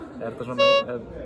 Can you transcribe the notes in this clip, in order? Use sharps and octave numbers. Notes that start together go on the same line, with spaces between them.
C#5